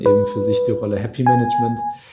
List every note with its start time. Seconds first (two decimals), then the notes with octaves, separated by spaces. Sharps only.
0.06 B4
1.26 G#5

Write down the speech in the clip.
eben für sich die Rolle Happy Management